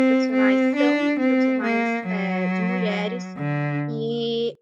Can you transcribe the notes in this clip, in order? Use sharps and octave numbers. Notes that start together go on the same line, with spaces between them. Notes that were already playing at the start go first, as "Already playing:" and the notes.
Already playing: C4
C4
D4
C4
A#3
F#3
D3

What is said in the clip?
profissionais são de profissionais é, de mulheres, e